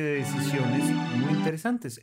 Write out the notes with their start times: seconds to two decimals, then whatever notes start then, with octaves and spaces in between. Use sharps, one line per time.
0.10 D3 G3 C#4 F#5 A5
0.62 E3 B3 D4
1.13 E3 G3 D4 G5 B5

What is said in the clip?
de decisiones muy interesantes,